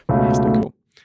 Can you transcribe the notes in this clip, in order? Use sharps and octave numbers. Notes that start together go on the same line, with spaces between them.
C#2 B2 A3
A3